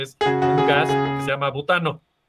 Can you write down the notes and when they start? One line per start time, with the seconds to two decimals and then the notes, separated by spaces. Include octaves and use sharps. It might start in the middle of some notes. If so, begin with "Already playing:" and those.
0.21 G#4
0.26 C#3 F#4
0.42 C#3 F#4
0.58 C#3 G#4
0.73 C#3 F#4
0.89 C#3 G#4
1.05 G#4